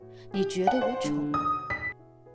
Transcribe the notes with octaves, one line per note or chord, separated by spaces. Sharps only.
G4
F#5
C5
D3
D#6
B6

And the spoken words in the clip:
你觉得我丑吗？”